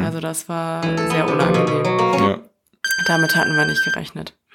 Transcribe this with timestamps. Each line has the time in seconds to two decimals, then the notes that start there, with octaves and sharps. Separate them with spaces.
0.82 E3
0.97 A4
1.10 B3
1.28 C3
1.40 F3
1.54 B2
1.67 B2
1.85 F#3
1.99 A#3
2.13 C#4
2.84 G6